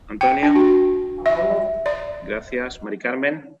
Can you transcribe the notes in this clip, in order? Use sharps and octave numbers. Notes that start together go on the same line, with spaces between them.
G5
D4
F#4
E5
D5